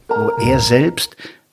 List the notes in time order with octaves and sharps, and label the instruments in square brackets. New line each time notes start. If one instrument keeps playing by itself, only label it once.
[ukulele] A#4 A#5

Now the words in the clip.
wo er selbst